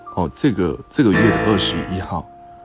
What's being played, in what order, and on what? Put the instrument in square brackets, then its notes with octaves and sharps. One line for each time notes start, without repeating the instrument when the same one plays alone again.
[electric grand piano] A1 E3 A3 D#4 A6 A#6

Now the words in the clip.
哦，这个这个月的二十一号，